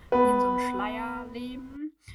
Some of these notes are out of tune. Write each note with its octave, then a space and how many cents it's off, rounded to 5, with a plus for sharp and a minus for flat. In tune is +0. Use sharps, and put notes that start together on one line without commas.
B3 +20 B4 +0